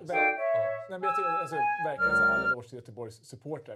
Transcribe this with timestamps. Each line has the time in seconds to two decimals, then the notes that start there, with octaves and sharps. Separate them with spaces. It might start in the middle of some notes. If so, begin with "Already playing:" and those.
0.11 D#4 F#4 A4 D5 F5 G5
0.37 C#5 E5
1.03 G#5 E6
1.52 G#5
1.98 C#2 F#3 A#4 D5 F6